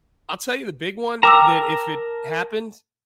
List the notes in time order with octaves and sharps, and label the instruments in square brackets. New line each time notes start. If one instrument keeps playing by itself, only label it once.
[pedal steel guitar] A#4 A5 A#5 [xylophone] G5 D6 E6